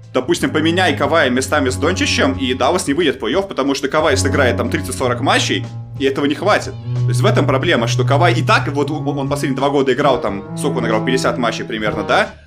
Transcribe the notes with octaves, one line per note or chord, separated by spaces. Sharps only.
G#2
F#2
F#2
A#2
A#2
A#2
B2
B2
C#3
D#3
E3
D#3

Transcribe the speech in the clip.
допустим, поменяй Кавая местами с Дончичем, и Даллас не выйдет в плей-офф, потому что Кавай сыграет там 30-40 матчей, и этого не хватит. То есть в этом проблема, что Кавай и так, вот он последние два года играл там, сколько он играл, 50 матчей примерно, да?